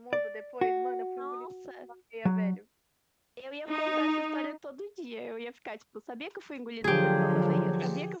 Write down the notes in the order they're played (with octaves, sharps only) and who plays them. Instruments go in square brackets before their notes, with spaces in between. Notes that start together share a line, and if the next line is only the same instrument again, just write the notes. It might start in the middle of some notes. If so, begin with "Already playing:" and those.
[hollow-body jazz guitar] D5
F#4
F#3
[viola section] D#4
[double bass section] D3 F3 [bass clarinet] F#3 [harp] G4 G#4